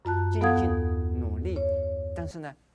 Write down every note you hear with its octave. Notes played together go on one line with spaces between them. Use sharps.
F#2 F4 A5 F#6
B3 A4 F5 F#5 D#6 G#6
D#2
C#5